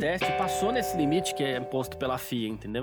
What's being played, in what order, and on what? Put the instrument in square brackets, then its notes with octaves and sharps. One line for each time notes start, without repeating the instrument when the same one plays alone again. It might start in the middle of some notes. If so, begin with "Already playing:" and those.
[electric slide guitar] G4 C5 D5 F#5